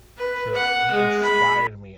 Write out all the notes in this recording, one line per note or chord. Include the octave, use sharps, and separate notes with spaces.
B4
F#5
G#3
B5